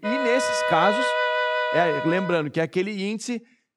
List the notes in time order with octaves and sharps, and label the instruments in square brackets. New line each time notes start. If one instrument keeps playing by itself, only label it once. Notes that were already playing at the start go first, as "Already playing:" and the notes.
[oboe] B4 [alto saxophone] D#5